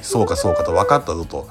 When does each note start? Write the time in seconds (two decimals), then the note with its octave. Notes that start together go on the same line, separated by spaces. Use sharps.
0.10 G4
0.20 A4
0.28 B4
0.36 C#5
0.44 D5
0.69 B4